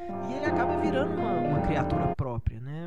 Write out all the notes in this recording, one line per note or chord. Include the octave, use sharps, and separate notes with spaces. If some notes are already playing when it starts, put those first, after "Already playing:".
Already playing: F4
C3 G3
D4
F2 C3 F3 G#3 D#4
F4
D#4
G4
G2 F3 G#3
B2 G#3 F4
D4
F2 D3 G3 D#4
C3 F3 G#3 F4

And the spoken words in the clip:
E ele acaba virando uma, uma criatura própria, né?